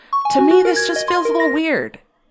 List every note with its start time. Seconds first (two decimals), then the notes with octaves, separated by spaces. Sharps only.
0.13 C#6
0.25 G#5
0.38 F#4
0.51 F#4
0.65 A#4
0.76 G#6
0.96 D#5
1.08 C6
1.25 A#4
1.40 A#6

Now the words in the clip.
To me, this just feels a little weird.